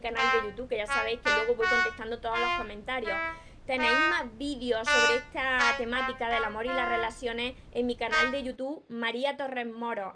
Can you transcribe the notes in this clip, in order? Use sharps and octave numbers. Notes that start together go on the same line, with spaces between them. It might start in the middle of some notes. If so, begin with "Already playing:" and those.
C4
C#4
D4
F#4
F4
E4
D#4
D4
C#4
C4
C#4
F4
D#4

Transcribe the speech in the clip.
canal de YouTube, que ya sabéis que luego voy contestando todos los comentarios. Tenéis más vídeos sobre esta temática del amor y las relaciones en mi canal de YouTube, María Torres Moro.